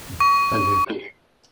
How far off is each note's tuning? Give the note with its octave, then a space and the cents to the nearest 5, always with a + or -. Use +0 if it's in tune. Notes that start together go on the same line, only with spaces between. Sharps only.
C#6 +30